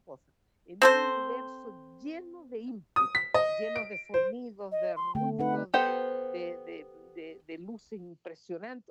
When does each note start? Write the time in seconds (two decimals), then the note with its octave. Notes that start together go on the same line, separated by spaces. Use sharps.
0.82 C4 A4 C5
2.96 D#6
3.15 B6
3.34 D#5
3.76 D7
4.14 C5
4.72 D#5
4.96 C6
5.15 D3 A3 G5
5.39 C4 D#4 B4 F#5
5.74 B3 G4 A4 C5 F#5